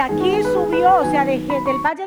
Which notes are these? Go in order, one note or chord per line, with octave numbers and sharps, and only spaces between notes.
D#3 G#3 B3 G#4
F#4
G#4
B4
G#4
B4
B4
D#3 F#3 B3 G#5
B5
C#6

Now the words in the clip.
aquí subió, o sea, del valle